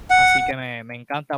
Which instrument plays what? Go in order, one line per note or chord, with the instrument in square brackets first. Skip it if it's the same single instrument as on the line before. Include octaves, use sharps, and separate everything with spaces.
[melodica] F#5